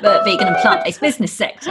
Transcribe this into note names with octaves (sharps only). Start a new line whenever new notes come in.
E5
F#5
G5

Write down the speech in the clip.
vegan and plant-based business sector.